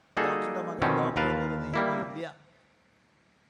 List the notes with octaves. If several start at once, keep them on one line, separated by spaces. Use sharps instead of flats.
G3 A#3 D#4 F#4 G#4 A4
B2 D3 D#3 F3 C4 C#4
D#2 F4 A#4 B4 F5 A5
G3 A#3 E4